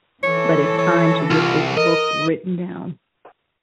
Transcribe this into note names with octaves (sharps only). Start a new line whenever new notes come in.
E3 A4 C#5
C#5
C2 F4
A#4 D#5